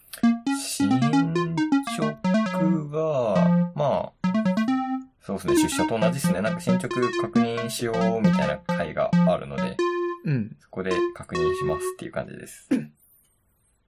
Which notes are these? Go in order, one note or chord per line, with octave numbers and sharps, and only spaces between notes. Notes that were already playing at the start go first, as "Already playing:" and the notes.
A#3
C#4
C#4
C4
A#3
C#4
F4
D#4
C#4
A#3
A3
F#3
A3
F#3
F3
F#3
A3
F#3
A3
C4
F4
D#4
C#4
D#4
F3
F3
F3
F#3
F4
F#4
F4
A#3
A3
F3
F#3
F3
F#3
F3
F3
F3
F#3
F4
F4
F#4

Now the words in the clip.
進捗が、まあ、そうですね、出社と同じですね。なんか進捗確認しようみたいな会があるので、うん。そこで確認しますっていう感じです。